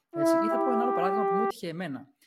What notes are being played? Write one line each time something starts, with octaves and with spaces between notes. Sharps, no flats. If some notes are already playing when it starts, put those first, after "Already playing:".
E4
G4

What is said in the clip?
Έτσι. Ή θα πω ένα άλλο παράδειγμα που μου έτυχε εμένα.